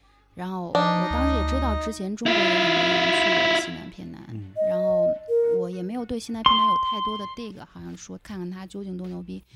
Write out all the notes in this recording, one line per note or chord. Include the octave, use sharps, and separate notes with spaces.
F3 D4 D#4 D#5
D2
E4 F4
D#5
A#4
C6